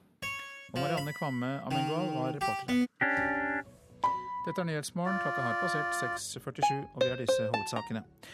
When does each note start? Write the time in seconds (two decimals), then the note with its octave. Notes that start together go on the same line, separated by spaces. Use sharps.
0.23 C#5
0.76 F3
0.97 B5
1.71 D#3
2.41 G4
2.68 B3
3.01 C#4 D4 G4
4.04 B5
5.06 F4 D5
6.62 G#5
7.01 C5
7.28 C5
7.54 A5
7.76 A#5